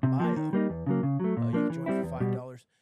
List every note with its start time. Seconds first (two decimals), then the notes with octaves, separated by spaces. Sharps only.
0.03 C3
0.20 F3 A#3
0.36 D#3
0.53 G3 A#3 D#4
0.70 E2
0.86 C#3 F#3 A#3
1.03 C#3
1.20 F#3 A3
1.37 A#2
1.53 F3 A#3 D4
1.70 E3
1.86 G3 C4 E4
2.03 E2
2.20 B2 G3